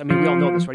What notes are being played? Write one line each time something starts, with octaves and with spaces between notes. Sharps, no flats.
F3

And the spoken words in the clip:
I mean, we all know this, right?